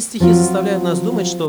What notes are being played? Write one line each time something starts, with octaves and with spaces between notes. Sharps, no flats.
F3 F#3 C4 F4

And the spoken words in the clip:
стихи заставляют нас думать, что,